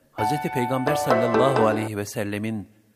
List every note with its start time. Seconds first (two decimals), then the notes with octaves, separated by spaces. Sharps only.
0.18 F#5 A5
0.87 E3 D5 F#5
1.10 F#3 C5 E5
1.34 A3 E4 G4
1.56 A3 D4 F#4